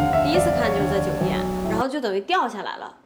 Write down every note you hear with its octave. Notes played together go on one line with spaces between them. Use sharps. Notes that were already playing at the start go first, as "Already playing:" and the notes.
Already playing: F1 D#2 D3 F5 F#5
E5
F1 D5
C#5
D#2 D3
D5
B1
A2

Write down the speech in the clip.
第一次看就是在酒店，然后就等于掉下来了。